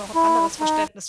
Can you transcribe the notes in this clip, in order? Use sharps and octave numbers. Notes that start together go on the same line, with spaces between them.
E4
D#4